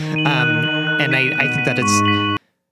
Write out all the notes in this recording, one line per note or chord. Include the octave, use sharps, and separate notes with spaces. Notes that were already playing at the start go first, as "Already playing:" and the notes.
Already playing: D#3
D#7 F#7
F#6
D#7 F#7
F#6
B6 D#7
B2 F#6
B6 D#7
G#2 C#6
B6 F#7